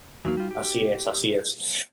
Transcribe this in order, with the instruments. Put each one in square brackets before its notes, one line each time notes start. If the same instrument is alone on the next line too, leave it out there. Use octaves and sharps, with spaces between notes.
[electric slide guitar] E2 F#3 A#3 [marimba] D#4 F#4
[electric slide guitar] G3 F4
G4